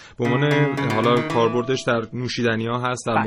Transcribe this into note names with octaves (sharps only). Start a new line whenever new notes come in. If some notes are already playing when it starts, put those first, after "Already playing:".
C#3
C#3
C#3
B2
C#3
D#3
E3